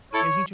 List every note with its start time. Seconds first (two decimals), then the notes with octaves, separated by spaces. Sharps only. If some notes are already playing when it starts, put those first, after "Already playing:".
0.14 E4 A4 C#5